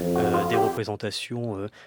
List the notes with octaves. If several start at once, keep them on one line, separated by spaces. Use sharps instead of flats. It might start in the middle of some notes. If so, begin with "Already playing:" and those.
Already playing: F2
F#4
F4
G4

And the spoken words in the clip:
euh, des représentations euh,